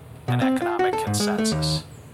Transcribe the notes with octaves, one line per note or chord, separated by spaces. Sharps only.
B2
C4
F4
F#4
A4
G#2
G#3
A3
D#2